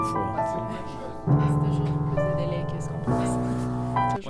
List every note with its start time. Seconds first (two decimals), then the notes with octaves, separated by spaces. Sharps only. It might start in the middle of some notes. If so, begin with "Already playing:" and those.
Already playing: B1 A2 E3 A5 B5 D6
0.15 G5 B5
0.38 E5 A5
1.27 E1 D2 D3
2.17 D5
3.07 B1 B2
3.96 G5 B5